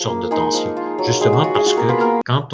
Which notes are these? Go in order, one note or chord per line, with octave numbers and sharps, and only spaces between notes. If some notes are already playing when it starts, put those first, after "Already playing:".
Already playing: F3 G#4
A#3
G#3 D#4 G#4
F3
F4
F#3
F#3 G#3 G#4
F#4
F4 F#4
G#3 G#4
F4 F#4
A#3 A#4
B3 F4 B4
A#3 A#4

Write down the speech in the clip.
sortes de tensions. Justement parce que quand